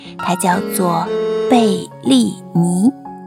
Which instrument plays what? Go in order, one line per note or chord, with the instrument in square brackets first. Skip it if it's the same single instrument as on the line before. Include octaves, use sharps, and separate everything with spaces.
[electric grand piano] A#5 E6 F6
G#3 A#3
[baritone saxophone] A3